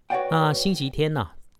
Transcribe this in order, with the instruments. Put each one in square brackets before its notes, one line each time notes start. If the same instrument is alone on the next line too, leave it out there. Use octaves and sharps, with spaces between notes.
[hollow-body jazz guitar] F#4 B4 C#5 D5 F#5 G5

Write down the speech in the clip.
那星期天呢？